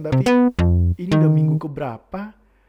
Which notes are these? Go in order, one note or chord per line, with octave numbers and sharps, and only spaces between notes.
C3
B3
F2
D#3